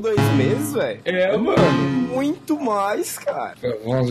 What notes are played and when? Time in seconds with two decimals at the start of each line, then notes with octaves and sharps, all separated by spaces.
0.17 A2 C#3
1.57 C#3 F3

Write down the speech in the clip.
dois meses, velho? É, mano. Muito mais, cara. Vamos